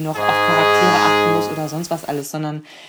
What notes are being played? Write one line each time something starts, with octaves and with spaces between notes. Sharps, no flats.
G#2 G#4